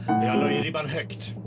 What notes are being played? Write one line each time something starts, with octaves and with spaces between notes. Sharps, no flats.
A2 F#5
F3 G#3 C#4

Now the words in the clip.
Jag la ju ribban högt.